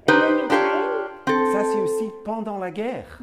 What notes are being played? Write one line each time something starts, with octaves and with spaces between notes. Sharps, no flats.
D#4 G4 B4 C5
D4 F4 G4 A4 C#5
C4 A4